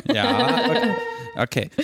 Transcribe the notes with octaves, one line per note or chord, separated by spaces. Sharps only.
B3 A#4 A#5